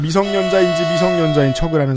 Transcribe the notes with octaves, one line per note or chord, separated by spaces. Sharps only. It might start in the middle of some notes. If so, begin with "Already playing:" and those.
F#4 E5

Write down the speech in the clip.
미성년자인지 미성년자인 척을 하는